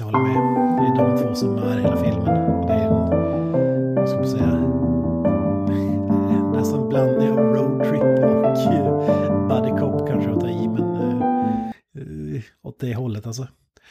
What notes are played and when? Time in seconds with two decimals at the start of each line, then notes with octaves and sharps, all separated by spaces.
0.13 C3 C6
0.35 B3 A5
0.56 B3 G5
0.77 C3 A5
0.98 B3 D5
1.21 B3
1.41 G3
1.62 B3
1.84 F2 D5
2.05 F2
2.26 E3 F5
2.48 F2
2.69 A3 E5
2.90 F2
3.12 E3 D5
3.33 E3
3.54 C3 C5
3.75 C3
3.96 G3 D5
4.18 C3
4.40 E2
4.61 C3
4.82 E2
5.03 E2
5.25 G2 D5
5.45 G2
5.67 G2
5.89 G2
6.10 G2
6.31 G2
6.52 A3
6.74 A3
6.94 C3 C5
7.16 A3
7.37 A3 D5
7.58 C3
7.80 A3 D5
8.01 C3 C5
8.23 A3 D5
8.44 C3 E5
8.65 G2 F5
8.86 D3
9.08 G2 D5
9.29 G2
9.50 A3 E5
9.71 G2
9.93 D3
10.14 G2
10.36 F3
10.57 A2
10.78 F3
10.99 B3
11.20 B3 G5
11.42 A2